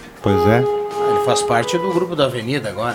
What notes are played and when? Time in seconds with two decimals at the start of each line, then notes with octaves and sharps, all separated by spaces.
0.24 G#4
0.93 G#4
1.62 B4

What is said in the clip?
Pois é. Ah, ele faz parte do grupo da Avenida agora.